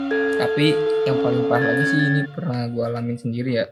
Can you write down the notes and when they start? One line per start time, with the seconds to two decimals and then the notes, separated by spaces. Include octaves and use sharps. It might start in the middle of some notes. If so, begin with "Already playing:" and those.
Already playing: C#4
0.11 A4 G#6
0.37 A4
0.61 A4
0.87 A4
1.12 C#4
1.37 A4
1.55 A6
1.61 C#4 G#6
1.80 G#6
1.87 C#4
1.99 A6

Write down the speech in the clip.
Tapi yang paling parah lagi sih ini pernah gue alamin sendiri ya.